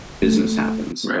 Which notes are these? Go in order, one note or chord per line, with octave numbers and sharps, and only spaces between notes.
A3